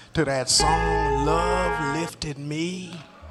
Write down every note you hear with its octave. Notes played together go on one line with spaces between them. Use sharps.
A1 G#4 A5
A#3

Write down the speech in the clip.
to that song, Love Lifted Me